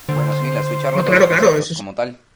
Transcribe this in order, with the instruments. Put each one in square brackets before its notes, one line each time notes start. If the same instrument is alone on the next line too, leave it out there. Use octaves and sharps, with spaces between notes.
[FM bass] D3 [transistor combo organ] C5